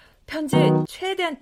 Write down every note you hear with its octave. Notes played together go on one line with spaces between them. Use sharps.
D#3 F#3 B3 D#4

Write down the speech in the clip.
편지 최대한